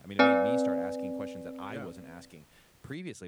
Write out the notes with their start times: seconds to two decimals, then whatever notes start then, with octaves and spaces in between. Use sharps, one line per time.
0.19 C4 B4 D5 G#5